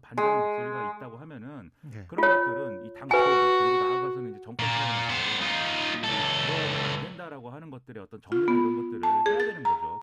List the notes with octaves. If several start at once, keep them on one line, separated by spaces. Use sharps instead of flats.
G#3
F4 C#5
F#4 B4 G#5
A#2
B3 C5
D#4 F4
C#2 A4
F4
B3
A5
G#4
A6
A#5